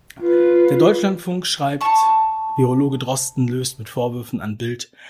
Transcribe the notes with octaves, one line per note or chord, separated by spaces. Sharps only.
F4 B4
A5 C#6